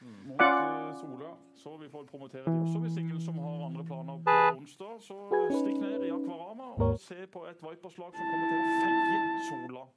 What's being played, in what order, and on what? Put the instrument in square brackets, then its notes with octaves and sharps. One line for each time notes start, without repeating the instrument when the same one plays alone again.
[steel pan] C#4 F4 D5 F#5 D6
[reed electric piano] E3
[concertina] G#4 B4 A5
[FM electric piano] F#4 G#4 B4 G#5 G#6
C#4 D#4 B4
D#2 G#2 A#3 A#4 C#5
[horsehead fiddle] E4 A5